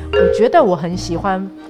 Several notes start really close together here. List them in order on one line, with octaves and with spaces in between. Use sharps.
G#4 C5 A#4